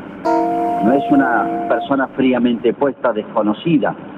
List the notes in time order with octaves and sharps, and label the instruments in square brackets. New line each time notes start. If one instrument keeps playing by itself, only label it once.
[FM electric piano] E4 A#4 [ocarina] F5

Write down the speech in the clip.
No es una persona fríamente puesta, desconocida,